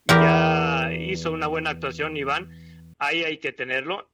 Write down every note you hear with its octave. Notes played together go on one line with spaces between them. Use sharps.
E2 G4 A#4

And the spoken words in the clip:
Ya hizo una buena actuación Iván ahí hay que tenerlo.